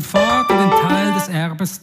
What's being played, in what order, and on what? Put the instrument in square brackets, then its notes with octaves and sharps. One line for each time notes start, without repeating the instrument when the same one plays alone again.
[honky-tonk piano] D5
D6
G3
A4
D4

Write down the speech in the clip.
Vater den Teil des Erbes,